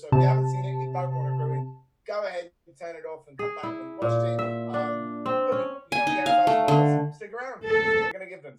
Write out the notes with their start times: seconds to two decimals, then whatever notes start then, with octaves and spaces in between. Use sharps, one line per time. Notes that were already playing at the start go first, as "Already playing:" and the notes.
0.12 C3 A5
3.39 G#4
3.63 E4
4.02 A#2
4.39 E5
4.74 D4
5.26 C4
5.52 C#4
5.92 G#5
6.07 D#4
6.26 F5
6.47 A3
6.68 D3
7.65 A4